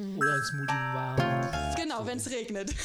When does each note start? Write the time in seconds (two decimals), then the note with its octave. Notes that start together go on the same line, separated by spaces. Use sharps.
0.21 E6 G6 G#6
0.68 D5 A5 A#5
1.17 C3 D#3 A3 F4 C#5
1.53 D2 F5 G#5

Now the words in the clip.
Oder ins Multimar. Genau, wenn es regnet.